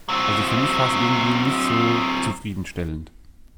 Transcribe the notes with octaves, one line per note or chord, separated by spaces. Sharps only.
F#3 C4